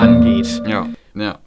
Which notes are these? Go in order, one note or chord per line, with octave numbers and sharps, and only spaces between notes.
E2 A#3 D5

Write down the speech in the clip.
angeht. Ja, ja.